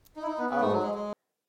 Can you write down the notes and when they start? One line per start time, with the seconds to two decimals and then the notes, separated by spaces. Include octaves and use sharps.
0.16 D#4
0.22 E4
0.27 D#4
0.38 B3
0.50 B3
0.60 G#2 A3
0.72 F#3
0.83 G#3
0.94 G#3